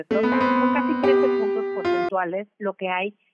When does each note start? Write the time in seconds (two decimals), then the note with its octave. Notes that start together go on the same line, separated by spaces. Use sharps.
0.11 A3
0.23 B3
0.32 C4
0.41 B3
1.04 G4
1.85 F4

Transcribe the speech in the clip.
otro, son casi 13 puntos porcentuales lo que hay